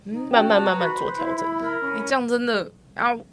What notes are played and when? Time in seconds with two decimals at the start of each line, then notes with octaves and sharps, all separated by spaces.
0.10 D#4
0.31 F#4 G5
0.47 A5
0.52 F#4
0.63 A#5
0.74 B4 B5
0.95 C5
1.16 E4
1.37 E4
1.59 A#4
1.81 C#4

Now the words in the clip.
慢慢慢慢做调整的。哎、这样真的啊